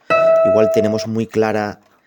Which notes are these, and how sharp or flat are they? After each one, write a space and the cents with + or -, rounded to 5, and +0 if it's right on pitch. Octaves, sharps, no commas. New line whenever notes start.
E5 -15